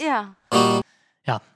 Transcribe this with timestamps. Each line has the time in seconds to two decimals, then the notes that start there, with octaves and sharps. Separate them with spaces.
0.52 A#2 G3 A#3 D#4 F#4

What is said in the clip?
Ja. Ja.